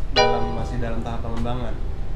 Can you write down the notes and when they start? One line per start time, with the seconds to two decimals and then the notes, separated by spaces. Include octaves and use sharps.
0.16 G#4 B4 D#5 G5 B5